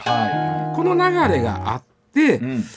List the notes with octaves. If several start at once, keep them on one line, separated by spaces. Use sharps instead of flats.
C4 D4 F#5 G#5
D#3 D#4 F4
F#2 G#5 E7